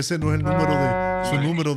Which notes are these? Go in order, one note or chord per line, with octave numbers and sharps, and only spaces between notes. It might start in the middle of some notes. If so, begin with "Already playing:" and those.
G1
F#3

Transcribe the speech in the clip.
ese no es el número de su número